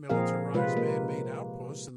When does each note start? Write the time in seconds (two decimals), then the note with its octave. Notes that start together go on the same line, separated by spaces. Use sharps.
0.10 A#2 F3 C4 G#4 A#4 F5
0.54 C3 G#3 F4 B4
0.77 A#3